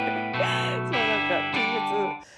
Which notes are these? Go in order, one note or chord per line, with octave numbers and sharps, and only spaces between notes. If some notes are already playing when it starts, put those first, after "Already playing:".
Already playing: A2 G3 B3 G4 B4
B1 B2 A3
G2 D3 G3 E4 G4
D3 G3 D4 B4 D5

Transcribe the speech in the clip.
そうなんか T シャツ